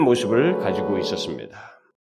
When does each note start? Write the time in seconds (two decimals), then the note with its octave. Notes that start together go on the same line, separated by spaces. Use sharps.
0.13 D3 F#3 A3 A#3 G#4 B4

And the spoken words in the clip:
모습을 가지고 있었습니다.